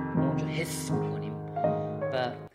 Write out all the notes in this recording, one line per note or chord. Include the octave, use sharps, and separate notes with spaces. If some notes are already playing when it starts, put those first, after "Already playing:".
Already playing: F2 C3 D#3
F2 C3 D#3
G#2 D#3
F5
G#2 D#3 D#5
C#5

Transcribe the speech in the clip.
ما اونجا حس می‌کنیم. و